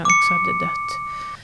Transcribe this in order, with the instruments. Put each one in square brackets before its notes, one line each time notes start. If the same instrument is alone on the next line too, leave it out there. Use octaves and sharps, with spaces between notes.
[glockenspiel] D6 C#7